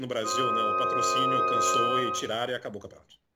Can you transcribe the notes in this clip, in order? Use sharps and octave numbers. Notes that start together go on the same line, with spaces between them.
F#2 C5 D#6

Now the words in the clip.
no Brasil, né? O patrocínio cansou e tiraram e acabou o campeonato.